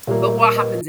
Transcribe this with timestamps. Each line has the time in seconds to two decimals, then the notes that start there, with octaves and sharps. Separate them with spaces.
0.07 A#2 G3 A#3 C#5 E5
0.24 A#4 C#5
0.40 A#4 C#5
0.56 B4 D#5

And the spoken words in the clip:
But what happens